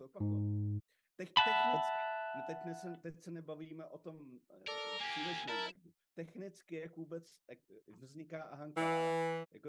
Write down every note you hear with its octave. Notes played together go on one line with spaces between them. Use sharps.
G#2
E5 F#5 A5 B5
A4 A#4 D5
A#3 G4 G#5
E4 A#4 A5
E3